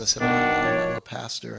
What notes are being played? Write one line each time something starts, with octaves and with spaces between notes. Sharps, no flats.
B2 D#3 D4 F#5
F3 C#5